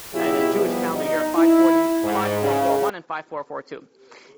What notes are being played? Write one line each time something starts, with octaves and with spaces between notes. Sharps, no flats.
B2 F#3 E4 F4 G4 G#4
B2 F3 G3 B3
D#4
E4
G#2
C#3